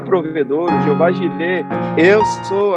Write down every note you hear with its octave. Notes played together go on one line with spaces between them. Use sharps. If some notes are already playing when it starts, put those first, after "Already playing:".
Already playing: C#3 F3
C#3 F#3 G#5
A#2 F3
A#5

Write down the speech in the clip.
provedor, o Jeová Jireh, eu sou